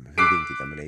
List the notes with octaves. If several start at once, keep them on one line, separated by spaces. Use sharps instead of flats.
D6 E6 F#6 B6 C7 D7